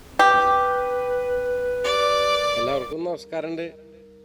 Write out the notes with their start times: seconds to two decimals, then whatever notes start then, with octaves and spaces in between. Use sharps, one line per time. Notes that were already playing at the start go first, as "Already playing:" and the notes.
0.19 G4 B4
1.84 D5